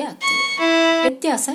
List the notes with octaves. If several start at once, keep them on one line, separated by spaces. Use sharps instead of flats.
C#6
E4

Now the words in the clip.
ಆಗ್ತದೆ. ವ್ಯತ್ಯಾಸ